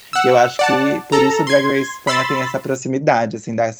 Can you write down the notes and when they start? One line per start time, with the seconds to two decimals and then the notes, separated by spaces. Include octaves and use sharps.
0.13 F#5 E6
0.59 D5 F#5 A5
1.12 A4 A#5
1.47 C6 G#6
2.07 B5 C6 E6 A6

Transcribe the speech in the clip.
E eu acho que por isso o Drag Race Espanha tem essa proximidade, assim, dá